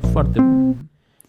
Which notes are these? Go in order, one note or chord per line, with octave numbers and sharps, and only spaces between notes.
A#1
C4